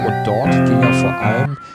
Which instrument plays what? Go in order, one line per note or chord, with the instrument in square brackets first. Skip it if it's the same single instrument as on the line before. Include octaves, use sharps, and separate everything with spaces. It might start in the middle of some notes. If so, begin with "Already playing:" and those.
Already playing: [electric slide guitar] B2 F#3 G4
F2 C3 F3
F4
A#2 F#3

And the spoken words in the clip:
Und dort ging er vor allem